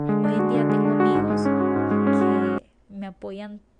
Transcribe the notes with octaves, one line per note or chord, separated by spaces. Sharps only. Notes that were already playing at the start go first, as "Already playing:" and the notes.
Already playing: D3
G#3
D4
F#4
D3
G#3
D4
F#4
G#2
G#3
C#4
F#4
G#2
G#3
C#4
F#4